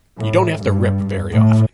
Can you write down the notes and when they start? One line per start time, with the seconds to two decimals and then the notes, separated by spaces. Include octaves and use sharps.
0.19 A2
0.60 G2
1.32 A2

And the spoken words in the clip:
You don't have to rip very often.